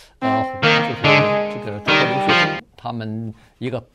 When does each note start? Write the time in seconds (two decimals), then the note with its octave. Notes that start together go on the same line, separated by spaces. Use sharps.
0.22 C4
0.63 D#3 A#3
1.05 D3 G#3
1.87 D#3 G3
2.29 F3